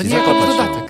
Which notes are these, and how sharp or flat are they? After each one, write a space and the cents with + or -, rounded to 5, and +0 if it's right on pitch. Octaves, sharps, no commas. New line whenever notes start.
C#4 +5 E4 -5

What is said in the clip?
Ale nie, jako dodatek.